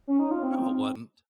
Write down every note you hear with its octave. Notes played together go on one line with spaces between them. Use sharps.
C#4
D#4
F4
C4